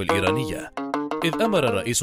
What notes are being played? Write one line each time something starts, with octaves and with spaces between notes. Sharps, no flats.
E3
D#3
C#3
D3
D#3
D3
D3
D#3
A3
A#3